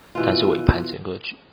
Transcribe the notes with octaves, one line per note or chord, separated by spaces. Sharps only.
B2 E3 F4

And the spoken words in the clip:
但是尾盘整个去